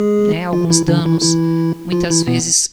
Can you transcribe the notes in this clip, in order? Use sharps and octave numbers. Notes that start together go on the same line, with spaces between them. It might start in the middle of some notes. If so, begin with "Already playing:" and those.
Already playing: G#3 G#4
F3 F4
E3 E4
D3 D4
E3 E4
E3 E4
F3 F4
E3 E4
B2 B3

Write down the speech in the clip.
né, alguns danos, muitas vezes